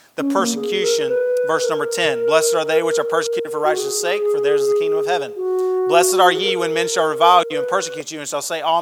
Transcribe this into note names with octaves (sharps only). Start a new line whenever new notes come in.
C#4
A#3
G#4
A#4
B4
A#4
F#4
G#4
F#4
F#4
G#4
A#4
B4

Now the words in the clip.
The persecution, verse number 10. Blessed are they which are persecuted for righteousness' sake, for theirs is the kingdom of heaven. Blessed are ye when men shall revile you and persecute you, and shall say all